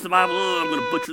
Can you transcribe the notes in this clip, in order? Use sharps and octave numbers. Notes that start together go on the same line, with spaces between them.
B4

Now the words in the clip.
in the Bible, I'm going to butcher